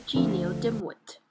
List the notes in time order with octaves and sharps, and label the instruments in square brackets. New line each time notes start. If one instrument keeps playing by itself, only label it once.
[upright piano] D2 D3 F3 A3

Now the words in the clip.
genial dimwit